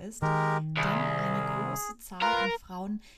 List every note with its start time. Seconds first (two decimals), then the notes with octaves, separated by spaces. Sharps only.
0.22 D#3 G#3 G4 A#4
0.77 C2 G#4
2.22 F4 A#4 B4 F5